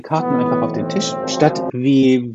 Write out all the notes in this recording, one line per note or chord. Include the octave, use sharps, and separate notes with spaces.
B1 A2 E3 B3
C4
G#1 F#2 C#3 F3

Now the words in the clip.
Karten einfach auf den Tisch, statt wie,